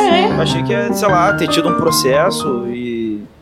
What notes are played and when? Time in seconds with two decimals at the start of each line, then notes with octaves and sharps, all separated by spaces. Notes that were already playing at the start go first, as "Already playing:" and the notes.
Already playing: C4
0.11 G3
0.30 D2
0.50 C3
0.69 A#3
0.89 G3
1.08 D#2 G6
1.28 D#3 F6
1.48 D4 D#6
1.68 A#3 D6
1.87 D#2 C6
2.07 D#3
2.14 C6
2.27 A#3
2.40 D#6
2.46 G3